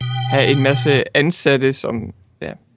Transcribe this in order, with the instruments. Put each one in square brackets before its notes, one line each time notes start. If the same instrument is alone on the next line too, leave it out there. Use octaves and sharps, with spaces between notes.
[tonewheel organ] B2 G5